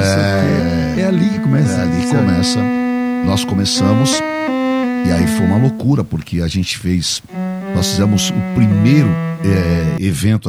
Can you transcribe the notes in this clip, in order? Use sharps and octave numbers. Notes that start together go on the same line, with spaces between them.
G3
B3
A3
B3
C4
D#4
C4
B3
A3
F#3
G3
F#3
E3
E3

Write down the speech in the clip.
é, sei o quê. É, é ali que começa. É ali que começa. Nós começamos, e aí foi uma loucura, porque a gente fez. Nós fizemos o primeiro é, evento